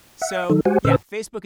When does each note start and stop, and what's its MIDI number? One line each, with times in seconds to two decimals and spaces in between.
0.22 0.44 76
0.22 0.44 78
0.50 0.61 51
0.50 0.61 54
0.50 0.61 63
0.50 0.61 69
0.65 0.79 56
0.65 0.79 66
0.65 0.79 67
0.65 0.79 72
0.65 0.79 78
0.65 0.79 80
0.85 0.96 46
0.85 0.96 50
0.85 0.96 61
0.85 0.96 71
0.85 0.96 72
0.85 0.96 88